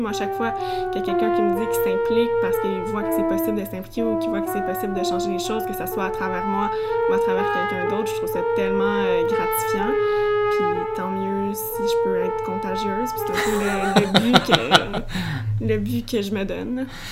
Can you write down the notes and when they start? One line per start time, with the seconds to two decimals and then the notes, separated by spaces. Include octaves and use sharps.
0.11 G4
0.59 F#4
1.07 F4
1.56 A#4
2.52 A4
3.01 E4
3.98 E4
4.46 F#4
4.95 F4
5.43 F#4
5.92 A4
6.88 A#4
7.37 G#4
7.84 A4
8.34 A#4
8.82 A#4
9.31 A4
9.79 G#4
10.75 A4
11.72 A#4
12.21 A4
12.70 A4
13.18 G#4
13.66 G4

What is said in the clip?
Moi, à chaque fois qu'il y a quelqu'un qui me dit qu'il s'implique parce qu'il voit que c'est possible de s'impliquer ou qu'il voit que c'est possible de changer les choses, que ce soit à travers moi ou à travers quelqu'un d'autre, je trouve ça tellement euh, gratifiant. Puis tant mieux si je peux être contagieuse. Puis c'est un peu le, but que, le but que je me donne.